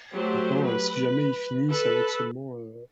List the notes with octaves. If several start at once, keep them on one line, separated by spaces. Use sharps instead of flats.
F#3 A3 G4 C5
B4
A4 B4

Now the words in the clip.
Maintenant, si jamais ils finissent avec seulement